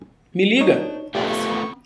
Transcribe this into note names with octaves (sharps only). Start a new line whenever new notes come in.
D4 D#4 C#5
A3 B3 F4 G4 D5
C#6